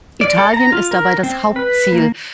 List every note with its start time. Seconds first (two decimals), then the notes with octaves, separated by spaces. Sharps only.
0.21 D5
0.38 A4
0.54 A#5
0.72 F4
0.91 A#4
1.23 C4
1.56 B4
1.92 A#3